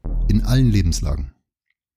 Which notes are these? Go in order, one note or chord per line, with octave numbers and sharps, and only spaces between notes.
E1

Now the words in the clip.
In allen Lebenslagen.